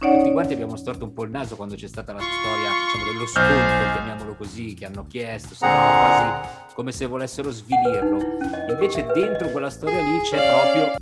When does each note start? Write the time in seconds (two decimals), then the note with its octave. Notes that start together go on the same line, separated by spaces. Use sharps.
0.01 C#4 D#4 C#5 D5 F#5
2.20 F4 C#6
3.36 B1 C5 G#5 F6 G6
5.62 A#2 D3 C4 G#4 F#5 A#5
7.72 F#5
7.85 B4
8.02 D#4
8.21 E4
8.41 C#4
8.53 D#5
8.69 A#4
8.81 G4
8.95 E5
9.10 B4
9.23 D#5
9.35 D#5
9.87 G#4
10.33 C#4 D5 F5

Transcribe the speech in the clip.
tutti quanti abbiamo storto un po' il naso quando c'è stata la storia, diciamo, dello sconto, chiamiamolo così, che hanno chiesto, sembrava quasi come se volessero svilirlo. Invece dentro quella storia lì c'è proprio